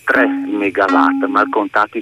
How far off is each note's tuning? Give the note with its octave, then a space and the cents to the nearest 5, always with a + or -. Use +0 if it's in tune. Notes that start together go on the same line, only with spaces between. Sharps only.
C#4 -10
C#4 -25